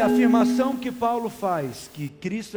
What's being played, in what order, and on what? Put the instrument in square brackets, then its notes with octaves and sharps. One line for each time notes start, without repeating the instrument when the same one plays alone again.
[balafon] B3 G#4